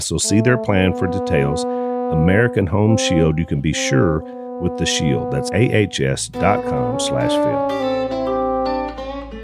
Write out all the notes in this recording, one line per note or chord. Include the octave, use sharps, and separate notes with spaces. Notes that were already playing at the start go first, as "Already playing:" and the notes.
A3
B3
C4
C4
B3
B3
B3
C#4
D4
C#4
C4
C4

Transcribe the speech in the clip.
So see their plan for details. American Home Shield, you can be sure with the shield. That's ahs.com slash Phil.